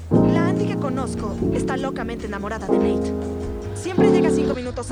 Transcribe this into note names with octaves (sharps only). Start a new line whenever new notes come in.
A#2 F3 G#3 C4 D#4
D#3 F#3 A3 C#4 E4
G#3 C4 F4 A#4
D3 F#3 A3 C4